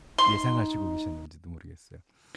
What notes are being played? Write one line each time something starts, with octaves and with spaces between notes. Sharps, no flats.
D#4 C6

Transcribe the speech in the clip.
예상하시고 계셨는지도 모르겠어요.